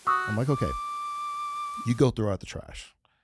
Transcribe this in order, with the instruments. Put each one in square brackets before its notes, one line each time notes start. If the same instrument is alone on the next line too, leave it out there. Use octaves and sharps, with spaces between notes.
[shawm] F#4 [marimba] C#6 D#6 E6
[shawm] D6